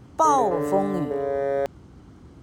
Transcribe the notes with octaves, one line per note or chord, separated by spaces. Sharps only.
D3
C#3
D3
C#3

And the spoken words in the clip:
暴风雨。